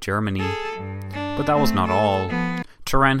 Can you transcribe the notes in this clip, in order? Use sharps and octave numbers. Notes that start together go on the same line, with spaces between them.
G#4 A4
G2
D4
A3 C4
A4
F3 B3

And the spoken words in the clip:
Germany. But that was not all. Turenne